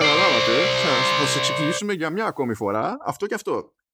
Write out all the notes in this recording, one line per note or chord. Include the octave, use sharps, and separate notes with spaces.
C5 D5